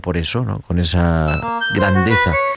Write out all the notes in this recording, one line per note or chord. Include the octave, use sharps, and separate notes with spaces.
E6
A#3
G6
C5
F#4
B4
C#5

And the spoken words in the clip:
por eso no con esa grandeza